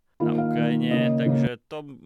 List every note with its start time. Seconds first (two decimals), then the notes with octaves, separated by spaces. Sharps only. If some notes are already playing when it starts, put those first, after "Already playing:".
0.20 D#3 A#3 F4
0.38 F5
0.56 D#3 A#3
0.90 C#3 A#3 D#5
1.26 C#3 A#3